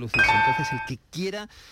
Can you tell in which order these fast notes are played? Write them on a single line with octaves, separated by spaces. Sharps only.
D#7 G6 C#7 A5